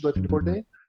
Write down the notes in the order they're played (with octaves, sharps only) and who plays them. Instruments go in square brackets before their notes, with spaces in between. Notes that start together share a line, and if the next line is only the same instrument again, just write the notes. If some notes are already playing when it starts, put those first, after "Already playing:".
[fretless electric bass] F#2
F#2
F2